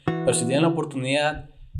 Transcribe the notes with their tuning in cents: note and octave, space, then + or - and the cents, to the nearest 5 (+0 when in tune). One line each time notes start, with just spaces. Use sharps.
E3 +0 F#4 -15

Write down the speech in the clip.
pero si tienen la oportunidad